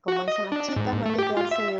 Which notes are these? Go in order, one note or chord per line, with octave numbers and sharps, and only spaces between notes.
F#4
D#5
D4
G#2
A3
G4
F4
E5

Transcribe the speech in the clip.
como dicen las chicas, no hay que quedarse de